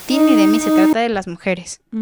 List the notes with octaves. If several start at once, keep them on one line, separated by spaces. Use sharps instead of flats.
D#4
D#4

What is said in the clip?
ti ni de mí, se trata de las mujeres,